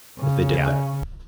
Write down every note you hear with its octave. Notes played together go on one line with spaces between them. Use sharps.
C#3 C#4